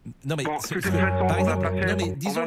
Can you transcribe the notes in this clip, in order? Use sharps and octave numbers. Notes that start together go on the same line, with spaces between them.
F#2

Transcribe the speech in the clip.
Non, bon, de toute façon, par on va pas faire, non, mais on disons va